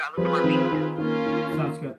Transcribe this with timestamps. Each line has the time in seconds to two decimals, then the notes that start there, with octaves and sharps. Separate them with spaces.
0.17 F3 G3 C4 F4 G#4 B4
0.44 D#3 F3
0.72 D#3
0.98 D#3 A#3 C#4 F4
1.26 D#3
1.53 D#3